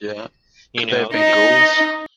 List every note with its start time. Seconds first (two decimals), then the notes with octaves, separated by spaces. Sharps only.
1.13 D#4 D#5